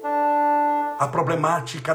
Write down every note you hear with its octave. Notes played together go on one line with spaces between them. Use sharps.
D4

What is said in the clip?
a problemática